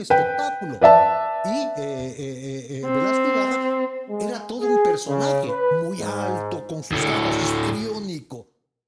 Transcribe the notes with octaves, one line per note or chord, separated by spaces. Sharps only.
B4 G5
B4 D5 E5 A5
C4
G#3
G#4
C#3
B4
G#2
D2 A2